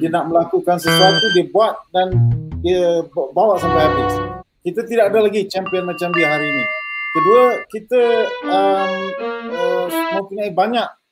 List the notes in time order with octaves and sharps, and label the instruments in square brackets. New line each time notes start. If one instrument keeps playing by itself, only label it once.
[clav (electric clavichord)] E3 [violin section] G6
[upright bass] A#2
D#3
E2
D4
[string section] C2 F3 F#4 [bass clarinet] G2
[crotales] D6
[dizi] D#5 [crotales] D6 A6 C7
[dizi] C#6
[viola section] B4
D4
C#5
A#3
B4
E4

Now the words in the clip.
dia nak melakukan sesuatu, dia buat dan dia bawa sampai habis. Kita tidak ada lagi champion macam dia hari ini. Kedua, kita um, uh, mempunyai banyak